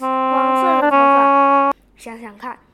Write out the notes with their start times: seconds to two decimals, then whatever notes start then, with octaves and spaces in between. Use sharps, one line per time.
0.02 C4
0.82 D4
0.91 C#4